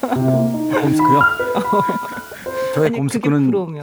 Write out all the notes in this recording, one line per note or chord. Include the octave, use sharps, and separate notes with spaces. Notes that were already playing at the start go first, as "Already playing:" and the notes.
C3
A#3
D#4
D#3
B5
F6
B4
B5
F#6
C5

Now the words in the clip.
곰스크요? 저의 아니, 곰스크는